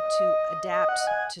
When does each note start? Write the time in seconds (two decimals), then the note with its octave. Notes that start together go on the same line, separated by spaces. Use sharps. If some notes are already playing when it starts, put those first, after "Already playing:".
Already playing: D#5
0.70 D#5
0.89 F#5
1.07 G#5